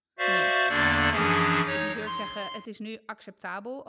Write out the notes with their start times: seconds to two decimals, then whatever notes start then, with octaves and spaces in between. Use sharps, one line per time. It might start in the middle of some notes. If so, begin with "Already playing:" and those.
0.19 F#4 C5 D5 E5 F5
0.69 E2 D3 A#3 D4 A4 D5
1.13 F#2 E3 F3 C#4 D4 G#4
1.66 D#4 C#5
2.06 C6